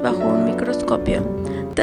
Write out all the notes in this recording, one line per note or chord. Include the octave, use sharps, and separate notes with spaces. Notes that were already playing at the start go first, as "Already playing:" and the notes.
Already playing: D4
F#3
E5
D4
B3
D4
F#3
G3 D5
G3
C#3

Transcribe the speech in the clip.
bajo un microscopio, te